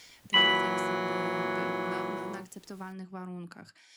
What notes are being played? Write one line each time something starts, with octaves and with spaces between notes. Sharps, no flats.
A#2 E3 F#3 B5